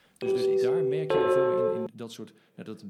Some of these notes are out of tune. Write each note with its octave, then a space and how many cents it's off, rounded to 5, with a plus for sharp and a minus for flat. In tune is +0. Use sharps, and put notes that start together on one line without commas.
G4 -25 B4 +0
F#4 +0 A4 +0 C5 +35